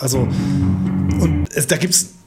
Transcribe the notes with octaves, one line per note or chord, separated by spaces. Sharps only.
F#2 C#3 C#4
C#3
F#2
C#3
E2 D4
D3 D4